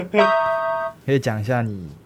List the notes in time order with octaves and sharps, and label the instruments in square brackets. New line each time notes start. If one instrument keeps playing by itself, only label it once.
[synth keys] E5 A#5 C#6 D#6 G6